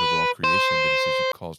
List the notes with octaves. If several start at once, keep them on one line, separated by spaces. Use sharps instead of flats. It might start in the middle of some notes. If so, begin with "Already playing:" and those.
Already playing: B4
C5